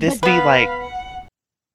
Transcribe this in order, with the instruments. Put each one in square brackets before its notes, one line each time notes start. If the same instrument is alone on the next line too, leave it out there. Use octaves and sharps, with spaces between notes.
[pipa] B3 B4 [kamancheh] F5 B5
[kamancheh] F#5